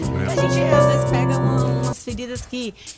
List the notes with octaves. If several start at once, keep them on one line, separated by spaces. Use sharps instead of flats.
C2
C3 F3 C#5
C2 D5
C3 F3
C2